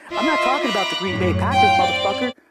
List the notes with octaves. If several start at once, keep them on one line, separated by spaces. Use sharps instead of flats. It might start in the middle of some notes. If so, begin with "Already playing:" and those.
F4 D#5 E5
A#5 B5 D6 F#6
F#2 A2
F4 G5
C4 D5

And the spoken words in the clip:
I'm not talking about the Green Bay Packers, motherfucker.